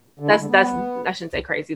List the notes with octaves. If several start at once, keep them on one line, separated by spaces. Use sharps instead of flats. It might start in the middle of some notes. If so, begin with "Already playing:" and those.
D3
E4
D3
B3